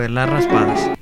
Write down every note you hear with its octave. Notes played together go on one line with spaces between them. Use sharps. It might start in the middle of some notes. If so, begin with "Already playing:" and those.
E4
F4
C#3 F#3 A3 C#4 E4 F#4
G#4
G4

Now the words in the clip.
de las raspadas.